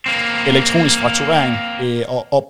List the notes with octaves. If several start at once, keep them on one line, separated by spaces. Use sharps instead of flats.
A#3 C4